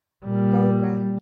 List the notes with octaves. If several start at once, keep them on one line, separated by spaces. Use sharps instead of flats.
A#2 G3